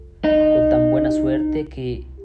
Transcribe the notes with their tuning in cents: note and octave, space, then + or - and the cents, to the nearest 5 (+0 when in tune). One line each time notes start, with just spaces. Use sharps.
D#4 -20